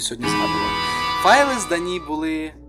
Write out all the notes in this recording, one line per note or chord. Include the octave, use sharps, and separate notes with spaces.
E2 G#2 B3 B5 D6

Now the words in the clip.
сьогодні згадували. Файли здані були